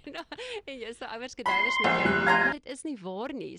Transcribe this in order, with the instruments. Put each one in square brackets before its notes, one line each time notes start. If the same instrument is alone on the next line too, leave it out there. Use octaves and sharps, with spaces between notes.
[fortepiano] B5 [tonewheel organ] C6
[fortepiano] A#1
[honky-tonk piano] F1 G3 F#6
[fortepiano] F5 A#5 C6 [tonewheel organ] G#5